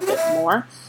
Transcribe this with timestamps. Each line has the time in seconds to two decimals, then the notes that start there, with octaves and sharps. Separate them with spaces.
0.01 F#4
0.06 G4
0.11 G#4
0.16 E5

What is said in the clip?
bit more.